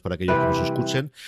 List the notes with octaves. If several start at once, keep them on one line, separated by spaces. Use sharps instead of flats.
C3 E3 G3 C4 G4 B4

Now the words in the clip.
para aquellos que nos escuchen.